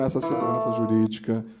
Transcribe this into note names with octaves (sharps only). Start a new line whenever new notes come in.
E3
A#2
A3